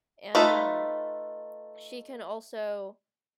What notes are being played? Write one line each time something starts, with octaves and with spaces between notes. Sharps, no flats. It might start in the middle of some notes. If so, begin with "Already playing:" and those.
A3 D#4 F4 B4 E5